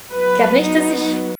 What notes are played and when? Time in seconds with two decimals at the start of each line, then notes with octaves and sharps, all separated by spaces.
0.12 F#3 B3 B4
0.61 D#4